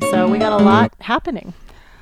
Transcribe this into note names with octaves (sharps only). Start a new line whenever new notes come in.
C#5
D2
B3
E5
G#3
A2